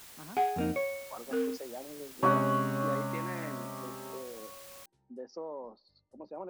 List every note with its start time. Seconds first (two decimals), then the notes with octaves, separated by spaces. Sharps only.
0.37 G#4 F#5
0.56 F2 A#3 D#4
0.76 C#5
1.31 C4 A#4
2.23 C3 G#3 C#4 C#5 F#5